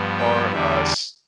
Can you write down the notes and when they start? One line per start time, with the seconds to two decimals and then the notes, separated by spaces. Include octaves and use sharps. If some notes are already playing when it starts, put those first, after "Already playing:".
Already playing: G2 F3 B3
0.18 G5
0.52 E2 D3 G3 E5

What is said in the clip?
or uh,